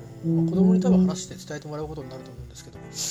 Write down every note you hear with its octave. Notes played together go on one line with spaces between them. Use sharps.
E3
F#3
F#3